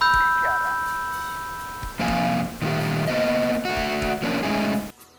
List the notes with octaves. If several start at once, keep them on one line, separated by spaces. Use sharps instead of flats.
B5 E6 G6
F2 C3 F3 A#3 F5 G#5
A#2 D#3 G3 A3 F4 G4
A#3 B3 C5 D#5
A3 F#4
F3 A#3 C#4 D4
G#3 A3 C#4 D#4 E4 G#4